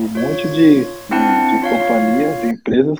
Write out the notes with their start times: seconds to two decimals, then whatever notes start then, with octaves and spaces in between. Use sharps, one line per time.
0.15 F4 C#5
1.11 C4 D4 E4 F#5 A5 C#7
1.62 F4 C#5 F5